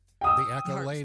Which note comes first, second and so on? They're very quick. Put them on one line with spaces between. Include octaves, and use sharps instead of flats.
G5 D#6 E6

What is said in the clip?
the Echo Her- lady.